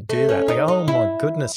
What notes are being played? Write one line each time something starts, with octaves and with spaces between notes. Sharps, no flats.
A3
C#4
D#4
D#4
E4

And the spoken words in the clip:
do that, they go, Oh my goodness,